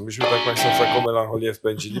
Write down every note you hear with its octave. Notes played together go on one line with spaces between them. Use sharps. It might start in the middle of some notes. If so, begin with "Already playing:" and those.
F#3 D4 D5 G#5
A1 C3 D#3 D4 E4 G4 A4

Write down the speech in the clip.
Myśmy tak Państwa w taką melancholię wpędzili.